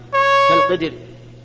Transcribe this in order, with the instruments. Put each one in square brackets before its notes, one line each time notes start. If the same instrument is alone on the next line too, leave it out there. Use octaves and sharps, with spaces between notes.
[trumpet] C#5